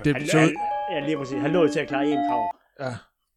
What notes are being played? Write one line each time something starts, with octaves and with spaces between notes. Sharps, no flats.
D7
G#5
D5
C#5
C#6
D4
D5
D4
F5
A5